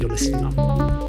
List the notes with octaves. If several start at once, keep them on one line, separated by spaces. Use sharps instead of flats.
G#4
C#3
F#4
C#2 D4
C#4
D4